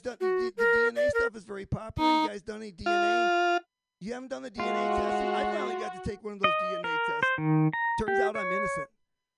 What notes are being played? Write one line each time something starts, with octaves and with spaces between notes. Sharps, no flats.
F#4
A#4
D5
A#4
D#4
F4
G#3 F4 F#4
D#5
A#4
C5
D#3
A#5
G4
C#5